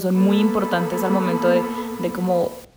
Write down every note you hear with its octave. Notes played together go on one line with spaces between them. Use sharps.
A#3 B3 A4 B5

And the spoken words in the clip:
son muy importantes al momento de, de como